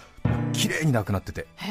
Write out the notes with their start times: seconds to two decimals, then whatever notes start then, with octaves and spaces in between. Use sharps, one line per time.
0.25 A#2
0.28 E3
0.32 D3